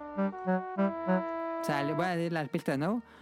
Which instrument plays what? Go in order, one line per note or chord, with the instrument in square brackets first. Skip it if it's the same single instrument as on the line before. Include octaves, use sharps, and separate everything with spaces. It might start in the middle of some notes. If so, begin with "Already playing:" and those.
Already playing: [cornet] D4
[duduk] G3
[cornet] F#4
[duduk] F#3
[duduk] G3 [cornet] E4
[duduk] F#3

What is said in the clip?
Sale, voy a decir las pistas de nuevo.